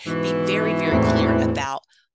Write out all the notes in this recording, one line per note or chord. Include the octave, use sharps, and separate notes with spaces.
G#2 B2 E3
E2 A2 C4